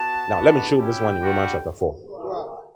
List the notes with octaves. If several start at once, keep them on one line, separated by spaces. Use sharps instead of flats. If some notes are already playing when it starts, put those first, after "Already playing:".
Already playing: B3 F#4 A5
B3 D4 F#4
C#4 E4 G4 G5
G3 D4 F#4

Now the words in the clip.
Now, let me show you this one in Romans chapter 4.